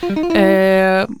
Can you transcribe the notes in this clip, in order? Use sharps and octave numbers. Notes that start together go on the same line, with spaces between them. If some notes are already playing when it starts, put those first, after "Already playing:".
F4
G3
D#4
F4
E4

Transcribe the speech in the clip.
Eh,